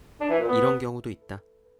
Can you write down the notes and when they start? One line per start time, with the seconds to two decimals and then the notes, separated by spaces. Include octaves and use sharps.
0.20 D4
0.29 E3
0.39 A#2
0.48 B3